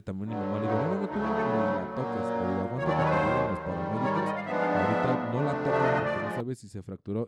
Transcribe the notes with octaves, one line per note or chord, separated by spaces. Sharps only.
G2 D3 F#3
D#4
E4
D#4
D4
D2 C#3 F#3 A3 D#4
E4
A4
A#2 F#3 A#3
D#2 D#3 F#3 C#5
D5
C#5
B4
C5
G#2 D#3 G3
C#5
D5
D#5
F5
G#2 F3 G#3 B3 D4 E5
F5
E5
D2 C3 F3 A3 D4
E5
D#5
D#5
D5
F3 G#3